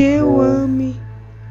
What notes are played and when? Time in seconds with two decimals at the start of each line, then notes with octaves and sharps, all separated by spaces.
0.20 B2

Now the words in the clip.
eu ame.